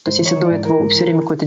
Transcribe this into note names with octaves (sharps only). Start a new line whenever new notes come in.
G#2 C5
E3 C#5
E3
G#2 D5
E3 A#4
G#2
E3
E3